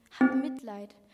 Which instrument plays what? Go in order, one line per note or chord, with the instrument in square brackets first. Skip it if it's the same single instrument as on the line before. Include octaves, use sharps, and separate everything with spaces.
[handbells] C4